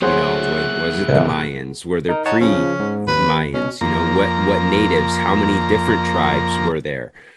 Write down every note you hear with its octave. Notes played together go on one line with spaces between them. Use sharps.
A#2 F#3 E4 G#4 C5 C#5 F#5 F#6
D#4 A#4
D#4 C#5 F#5 A5
C#3 F3 C#4
G#2
D#2 B4
B2 C#4
F2 A#3 A#5